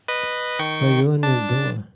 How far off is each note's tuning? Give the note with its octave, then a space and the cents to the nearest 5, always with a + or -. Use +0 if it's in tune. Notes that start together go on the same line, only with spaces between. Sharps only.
B4 +0 D#5 -15
D#3 +0 G5 -20 C#6 +0
D4 +0 A5 +0